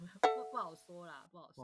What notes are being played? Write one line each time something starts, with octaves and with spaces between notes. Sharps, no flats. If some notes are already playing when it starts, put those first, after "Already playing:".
A4 E5 F#5